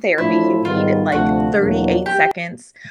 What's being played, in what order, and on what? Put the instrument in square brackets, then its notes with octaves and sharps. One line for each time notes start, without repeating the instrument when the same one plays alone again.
[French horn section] A2 F3 A3 D4 F4 [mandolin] E4
[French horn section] G#2 D#3 G3 B3 D#4 [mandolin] F4
[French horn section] D2 C3 F3 A3 D4 [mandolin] F#4
[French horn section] E2 B2 F#3 A#3 D4
[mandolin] G4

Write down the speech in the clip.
therapy. You need like 38 seconds